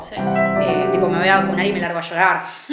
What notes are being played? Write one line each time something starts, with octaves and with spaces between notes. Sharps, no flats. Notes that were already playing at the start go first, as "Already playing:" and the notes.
C3 E3 G3 C4 G5
F#5
E5
E5
C3 F#3 A3 D4 D5
F#4
G4
D3 G3 D4 F#4
E3 G3 C4